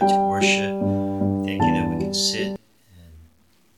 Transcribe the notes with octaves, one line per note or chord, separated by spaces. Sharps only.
G3 G5
G3
G2
G2
E2 A5
G3
G3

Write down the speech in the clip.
to worship. We thank you that we can sit